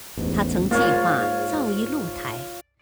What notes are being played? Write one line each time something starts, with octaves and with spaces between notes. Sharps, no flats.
A1 E2 G#2
G#2 A#3 F4 C#5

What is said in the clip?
他曾计划造一露台，